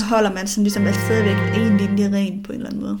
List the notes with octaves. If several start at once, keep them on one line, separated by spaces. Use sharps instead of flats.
G#2 F3 G4 A#4 C5